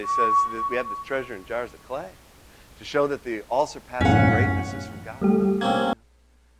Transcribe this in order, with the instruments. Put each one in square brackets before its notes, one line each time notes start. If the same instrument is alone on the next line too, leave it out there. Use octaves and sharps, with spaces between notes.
[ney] C#6
[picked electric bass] F#2 A2 E3 [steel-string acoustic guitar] C#4 F#5
[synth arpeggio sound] G3 A3 G4
[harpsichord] A#3 C4 C#4 [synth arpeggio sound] G#6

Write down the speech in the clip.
He says that we have this treasure in jars of clay to show that the all surpassing greatness is from God and not from you.